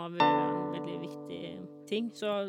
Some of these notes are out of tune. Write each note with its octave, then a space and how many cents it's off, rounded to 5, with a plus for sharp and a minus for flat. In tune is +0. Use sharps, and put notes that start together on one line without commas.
D3 +0 B3 +0 A5 +35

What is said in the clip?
har vært en veldig viktig ting. Så